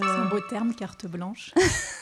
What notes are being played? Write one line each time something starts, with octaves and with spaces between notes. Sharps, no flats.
D5 C#6 E6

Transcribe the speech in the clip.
C'est un beau terme, carte blanche.